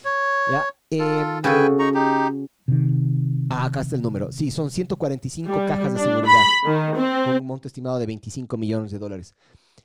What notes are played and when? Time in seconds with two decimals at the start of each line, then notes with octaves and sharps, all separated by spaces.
0.05 C#5
0.99 F4 A4
1.44 C#3 F#4 A4 B4 G5 G#5
1.79 D#4 A#5 C#6
1.94 D#4 G4
2.68 C3 D#3
5.48 G3
5.96 D4
6.26 B5
6.65 D#3
6.96 C4